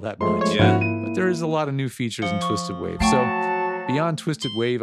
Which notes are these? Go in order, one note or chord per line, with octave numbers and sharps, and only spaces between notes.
F3 G#3 A3 C6
C#5
G#2 F3 A#3 C#4 E4 F#4
D#7
F3 C#7
C#6
F#3 A3 F#4 F5 G5 A5 C#6
C6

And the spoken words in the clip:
that much. Yeah. But there is a lot of new features in Twisted Wave. So beyond Twisted Wave,